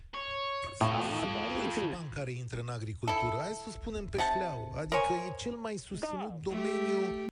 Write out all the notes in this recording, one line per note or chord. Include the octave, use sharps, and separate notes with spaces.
C#5
A2 F4 A4
E4 A4
C3 F#5 A5
A#4 C5 C#5 G#5
A3 G4